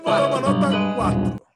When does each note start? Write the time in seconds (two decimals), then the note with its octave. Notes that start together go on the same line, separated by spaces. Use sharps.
0.06 C#2 G#2 E3
0.46 B1 G2
0.70 G#3 B4 B5
1.00 D#1 B1 G2